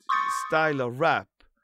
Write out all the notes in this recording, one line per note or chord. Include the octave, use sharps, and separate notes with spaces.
C6 C#6 D#6 G6 A6 C#7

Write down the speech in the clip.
style av rap